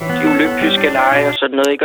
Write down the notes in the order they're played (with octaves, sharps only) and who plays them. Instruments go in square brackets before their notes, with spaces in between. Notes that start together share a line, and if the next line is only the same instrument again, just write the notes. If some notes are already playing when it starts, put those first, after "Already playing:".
Already playing: [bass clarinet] A2 [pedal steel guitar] E3
[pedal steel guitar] B3
A4
B3
G3
D4
D4
[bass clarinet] B2 [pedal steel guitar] D4